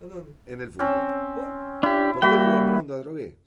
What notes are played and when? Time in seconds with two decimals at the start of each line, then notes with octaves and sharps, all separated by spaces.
0.79 C4 C#4
1.83 D4 E4 G4
2.22 G3 A#3 F#4 E5 G5 B5